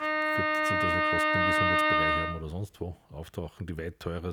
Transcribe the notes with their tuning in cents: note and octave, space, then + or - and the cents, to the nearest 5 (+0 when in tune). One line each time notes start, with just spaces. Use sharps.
D#4 -25